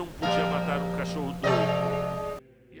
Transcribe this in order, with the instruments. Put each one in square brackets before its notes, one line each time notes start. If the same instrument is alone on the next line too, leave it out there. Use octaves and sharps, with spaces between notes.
[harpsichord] A#1 F3 F5 [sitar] G3 A#4
[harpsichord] F2 C3 C6 [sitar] G#3 D5 D#5